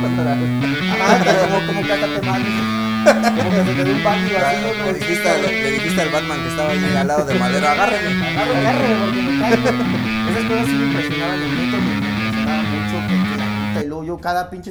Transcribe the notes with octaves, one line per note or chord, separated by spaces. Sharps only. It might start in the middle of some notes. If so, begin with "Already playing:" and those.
Already playing: B2
C#3
D3
F#3
A3
F#3
E3
D3
B2
B2
A2
G#2
F#2
B2
C#3
C#3
E3
F#3
G#3
G#3
A3
G#3
F#3
E3
F#3
F#3
G#3
B3
G#3
F#3
E3
D3
C#3
B2
A2
B2
C#3
B2
F#2
G#2
A2
G#2
A2
B2
C#3
E3
D3
D3
C#3
B2
F#2
G#2
G#2
A2
A2
A2
G#2
F#2
G#2
G#2